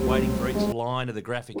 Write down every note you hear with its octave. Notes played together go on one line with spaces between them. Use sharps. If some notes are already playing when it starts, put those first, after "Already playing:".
Already playing: C#2 B2 F#3 G3 A3 C4
G#3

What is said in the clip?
waiting for each line of the graphic.